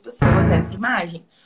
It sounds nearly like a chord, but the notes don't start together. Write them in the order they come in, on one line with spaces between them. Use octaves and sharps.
C#3 A2 E3 E2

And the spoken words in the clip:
pessoas essa imagem.